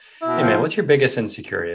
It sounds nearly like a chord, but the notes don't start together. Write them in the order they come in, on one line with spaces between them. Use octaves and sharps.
E4 B2 A#3 C4 F3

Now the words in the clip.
hey man, what's your biggest insecurity?